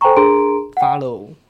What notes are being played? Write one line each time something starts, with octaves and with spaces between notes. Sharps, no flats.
A4 C5 G5 G#5 A#5 C#6
D4 G#4 A#4 A#5 C6 D7
F#5 G5